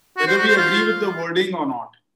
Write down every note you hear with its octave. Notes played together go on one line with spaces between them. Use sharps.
F#4
C5
F#4
C5
F4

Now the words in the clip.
whether we agree with the wording or not